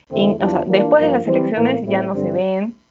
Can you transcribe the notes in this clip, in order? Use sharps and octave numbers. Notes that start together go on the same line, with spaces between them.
E2 D3 A3 C4 E4
E2 E3 G3 D4 F4
E3 A#3 D4 F4
G2 F3 A#3
E3 G3 C4
A2 E3 A#3
A2 G3 C4 E4
G2 D3 G3 C4